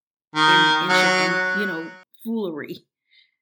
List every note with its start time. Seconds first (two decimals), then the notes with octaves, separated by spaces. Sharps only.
0.36 D#3
0.89 F#3